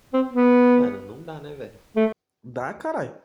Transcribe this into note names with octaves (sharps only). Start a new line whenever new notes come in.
C4
B3
A3